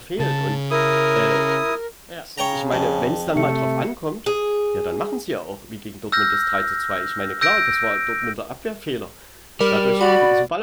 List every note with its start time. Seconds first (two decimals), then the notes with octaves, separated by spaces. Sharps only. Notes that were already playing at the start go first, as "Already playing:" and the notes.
0.20 C#3 A5
0.71 E4 A#4 D#6
2.38 C#3 C#5 G5 A#5
2.72 F2 G#4 A5
3.36 C3 A3 G4 E5 C#7
4.26 G#4
6.12 E6 F6 G6 A#6
7.41 E6 G6 A#6 D7
9.61 G3 A#4
10.01 F#4 D5 B5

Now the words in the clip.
fehlt. Und äh, ja. ich meine, wenn es dann mal drauf ankommt, ja, dann machen sie ja auch wie gegen Dortmund das 3 zu 2. Ich meine, klar, das war Dortmunder Abwehrfehler. Dadurch kriegen sie den Ball